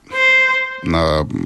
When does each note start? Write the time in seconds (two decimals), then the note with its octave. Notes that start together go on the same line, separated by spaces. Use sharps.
0.13 C5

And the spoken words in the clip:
να